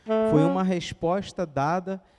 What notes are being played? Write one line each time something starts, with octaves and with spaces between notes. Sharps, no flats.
A3
C#4